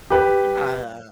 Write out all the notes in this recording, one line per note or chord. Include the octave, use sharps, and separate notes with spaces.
G4 B4